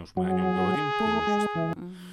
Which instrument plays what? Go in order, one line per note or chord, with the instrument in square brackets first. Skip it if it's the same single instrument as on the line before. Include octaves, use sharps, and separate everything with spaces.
[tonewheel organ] F#3 [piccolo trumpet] G#4
[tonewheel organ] A3
G#3
E3